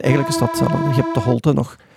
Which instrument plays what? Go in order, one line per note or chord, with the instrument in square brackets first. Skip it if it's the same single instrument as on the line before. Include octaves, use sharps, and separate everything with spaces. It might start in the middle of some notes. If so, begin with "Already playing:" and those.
[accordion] E4